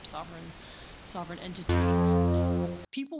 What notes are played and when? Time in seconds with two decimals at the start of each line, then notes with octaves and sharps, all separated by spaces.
1.69 F2